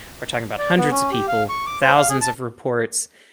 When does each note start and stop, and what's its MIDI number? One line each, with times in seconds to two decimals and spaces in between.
0.58 0.72 74
0.78 0.90 59
0.90 1.10 61
1.11 1.26 67
1.28 1.43 77
1.49 1.65 85
1.66 1.78 86
1.82 1.92 72
1.97 2.08 77
2.09 2.17 68
2.21 2.30 81